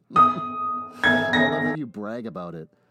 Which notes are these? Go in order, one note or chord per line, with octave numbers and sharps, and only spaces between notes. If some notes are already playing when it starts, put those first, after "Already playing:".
D#6
G#6
A#6